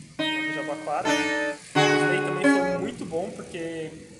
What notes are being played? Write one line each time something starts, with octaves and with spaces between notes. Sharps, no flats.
D#4
D4 D#4 A4
D3 F#4 G#4
C#4